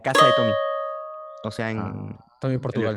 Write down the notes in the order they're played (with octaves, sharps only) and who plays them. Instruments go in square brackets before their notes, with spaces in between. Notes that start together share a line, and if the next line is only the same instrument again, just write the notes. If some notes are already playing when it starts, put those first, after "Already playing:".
[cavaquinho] C#5 D#5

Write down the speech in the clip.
casa de Tommy. O sea, en. Tommy Portugal.